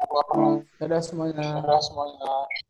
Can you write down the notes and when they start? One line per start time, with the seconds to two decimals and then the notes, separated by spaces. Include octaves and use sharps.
0.32 D3 A3 E4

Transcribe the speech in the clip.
Dadah semuanya. Dadah semuanya.